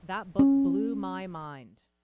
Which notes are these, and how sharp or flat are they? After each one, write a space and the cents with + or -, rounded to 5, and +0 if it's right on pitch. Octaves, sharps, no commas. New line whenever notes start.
C#4 -15